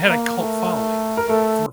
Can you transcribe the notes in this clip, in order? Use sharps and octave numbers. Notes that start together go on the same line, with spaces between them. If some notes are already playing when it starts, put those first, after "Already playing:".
Already playing: A#4
A#3
A3
A#4
A3 A4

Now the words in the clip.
had a cult following for,